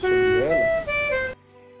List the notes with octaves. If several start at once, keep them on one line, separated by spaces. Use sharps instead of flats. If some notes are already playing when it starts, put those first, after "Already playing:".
F#4
E5
D5
C5